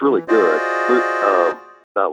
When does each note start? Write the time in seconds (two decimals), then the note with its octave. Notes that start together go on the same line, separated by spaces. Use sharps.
0.03 E3
0.28 F4 F#4 G#4 C5 D5 D#5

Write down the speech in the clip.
really good. Um, not